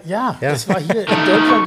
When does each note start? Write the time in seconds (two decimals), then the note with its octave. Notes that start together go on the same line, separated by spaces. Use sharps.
1.08 D#3 A3
1.49 C#6